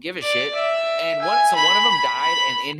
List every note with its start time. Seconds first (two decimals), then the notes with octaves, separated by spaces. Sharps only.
0.21 D5
0.54 E5
1.22 G#5
1.55 B5
1.89 B5
2.21 B5